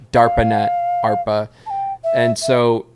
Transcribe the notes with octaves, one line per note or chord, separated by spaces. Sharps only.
F5
A5
G5
E5
E5